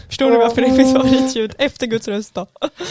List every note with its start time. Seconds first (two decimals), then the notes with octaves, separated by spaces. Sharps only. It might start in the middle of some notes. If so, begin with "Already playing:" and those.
0.25 A#3
0.57 C4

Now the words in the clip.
Förstår ni varför det är mitt favoritljud efter Guds röst då?